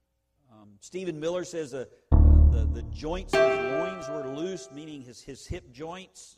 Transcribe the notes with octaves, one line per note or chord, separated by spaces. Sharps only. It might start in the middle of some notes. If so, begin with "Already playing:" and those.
D1
G4 E5